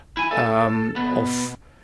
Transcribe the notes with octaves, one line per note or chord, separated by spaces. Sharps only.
E4 G#5
A4
B2 B3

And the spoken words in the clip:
um, of